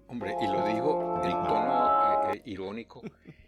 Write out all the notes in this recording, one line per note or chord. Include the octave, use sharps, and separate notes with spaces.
F3 G#5
A3
F3
D4
F3
A3
F3 A5
D4 G#5
G#3 F5
C#4 F#5
E5
G#3
E4
G#3